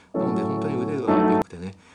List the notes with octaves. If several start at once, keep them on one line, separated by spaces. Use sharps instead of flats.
A2 F#3 C#4 E4 A4
F#3 A3 D#4 A4